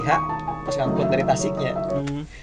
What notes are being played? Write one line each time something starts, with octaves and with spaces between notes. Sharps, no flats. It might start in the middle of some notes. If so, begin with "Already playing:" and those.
Already playing: E1 D#2 D#3 D#6
C#6
A5
G#5
C#5
F#1 F#2 D#3 A3 D#5
E5
E5
C#5
D#5
E5
C#5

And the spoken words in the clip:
H pas ngangkut dari Tasiknya Hmm.